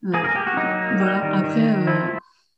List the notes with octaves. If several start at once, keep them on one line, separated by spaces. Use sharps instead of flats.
A#3 G#4
A#4
A#3 G4
F#4
F#3 D#4
A#3
G3
D#3
D#3
D#3
F3 E4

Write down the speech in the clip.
voilà, après,